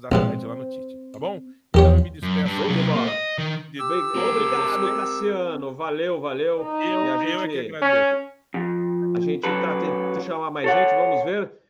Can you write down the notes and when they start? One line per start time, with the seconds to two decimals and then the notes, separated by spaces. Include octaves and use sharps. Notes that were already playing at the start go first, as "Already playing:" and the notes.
0.12 A#1 G#2 B2 C4
1.74 E2 D#3 F3 G4 C#5
2.23 F#2
2.46 G2
2.68 C3 F#3
2.93 A#2 A#3
3.07 D#5
3.38 D#3
3.79 G4 E6
4.15 C4 A#4
6.62 D#4
7.82 C#4
8.54 F2
9.44 F#2 F#3 A4 B4
10.64 A4 C#5 F#5